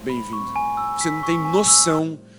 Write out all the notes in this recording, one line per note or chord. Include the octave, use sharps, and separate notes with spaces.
B5
C#6
G#5
E6
B6
C#6
G#5
E6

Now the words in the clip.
bem-vindo. Você não tem noção